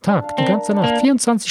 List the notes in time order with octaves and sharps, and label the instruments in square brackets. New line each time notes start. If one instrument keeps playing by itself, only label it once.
[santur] D4
F5
[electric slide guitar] C4 [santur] A#4
[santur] D4
D4
[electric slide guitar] A#3 [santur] F5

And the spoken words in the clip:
Tag, die ganze Nacht, 24